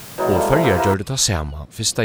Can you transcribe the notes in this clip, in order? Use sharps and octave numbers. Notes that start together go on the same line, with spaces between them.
B2 E3 F#3 G#3
G3 A3 F4
C3 A4 G#5
F4 G4 B4 E5
E4 A#4